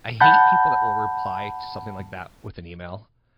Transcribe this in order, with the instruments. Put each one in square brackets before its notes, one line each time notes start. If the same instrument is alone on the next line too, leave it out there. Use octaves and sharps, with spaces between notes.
[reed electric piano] F#5 A5 B5 G6